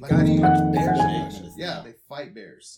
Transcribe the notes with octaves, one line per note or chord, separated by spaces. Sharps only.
F2 D#3 A#3
F#5
G#5
F#5
G#5